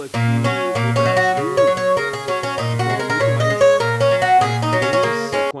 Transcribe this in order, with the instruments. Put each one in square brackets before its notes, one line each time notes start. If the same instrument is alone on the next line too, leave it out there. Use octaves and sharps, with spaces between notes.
[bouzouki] A#2 A#3
F#3 C#4
A#2 A#3
C#4
F#3
F#4
C#3
C#5
F#3
C#5
C#3 A#4
G#4
F#3 C#4
C#4
A#2 D#4
F#4
G#3
A#4
A#4
A#2 C#5
D#5
G#3
C#5
A#2 A#4
C#4
F#3
F#4
A#2 G#4
D#4
F#3
C#4
C#4
C#3 A#3
G#3 C#4